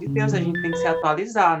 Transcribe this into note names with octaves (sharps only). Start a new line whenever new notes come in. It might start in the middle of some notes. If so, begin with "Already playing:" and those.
C#3
F3
A6
B4